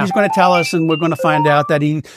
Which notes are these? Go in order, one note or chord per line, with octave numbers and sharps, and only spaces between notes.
G5
A5
G5
D7
E7
F7
E7
C5
A#5
D6